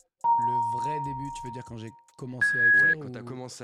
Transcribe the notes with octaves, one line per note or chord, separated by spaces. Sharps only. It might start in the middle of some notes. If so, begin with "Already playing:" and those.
A#5
G#6